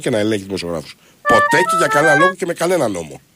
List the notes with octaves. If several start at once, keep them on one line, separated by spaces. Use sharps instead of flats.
D5
A#5
E5
A4
G5
C#5